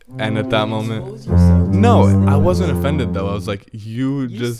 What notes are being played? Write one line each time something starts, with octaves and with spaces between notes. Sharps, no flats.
C3
F2
G2
F2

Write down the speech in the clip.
and at that moment, no, I wasn't offended though. I was like, you, You just.